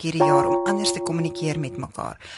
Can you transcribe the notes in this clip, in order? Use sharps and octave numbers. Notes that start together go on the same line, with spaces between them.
F4 C#5 G5 A#5 C#6